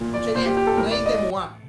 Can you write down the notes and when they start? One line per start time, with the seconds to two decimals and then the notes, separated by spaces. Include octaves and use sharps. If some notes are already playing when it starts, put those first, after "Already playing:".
Already playing: A#2
0.14 D5
0.35 A#2 C5
0.46 G4
0.57 G4
0.67 A4
0.77 A2 A#4
0.91 D5
1.06 D#5